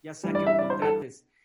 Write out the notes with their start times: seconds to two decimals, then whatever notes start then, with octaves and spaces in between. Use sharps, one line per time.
0.23 G2 E3 G3
0.35 D5
0.47 E5
0.59 D5
0.70 C5
0.82 A4